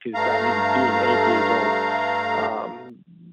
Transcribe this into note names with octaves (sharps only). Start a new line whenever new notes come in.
G2 A3 F5 A#5